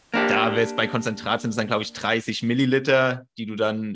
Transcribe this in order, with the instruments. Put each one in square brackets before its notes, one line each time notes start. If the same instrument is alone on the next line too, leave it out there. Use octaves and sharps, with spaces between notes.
[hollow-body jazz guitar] A#3 D4 G4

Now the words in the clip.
da wäre es bei Konzentrat sind es dann, glaube ich, 30 Milliliter, die du dann